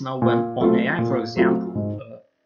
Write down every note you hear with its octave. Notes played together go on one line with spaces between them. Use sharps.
A#2
F#3 A3 C4 F4
A#2
F#3 A3 C4 F4
G#2